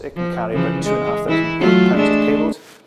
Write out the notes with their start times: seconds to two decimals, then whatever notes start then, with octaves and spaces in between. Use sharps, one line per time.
0.16 F3
0.53 C#3 E3 F3
0.83 G#3
1.28 E3 E4
1.59 F#3 A3 F4
1.95 G#3 A3 D4